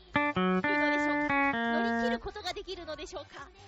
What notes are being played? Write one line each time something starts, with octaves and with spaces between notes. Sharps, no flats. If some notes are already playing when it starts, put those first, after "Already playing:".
D4
F#3
D4
C#4
A#3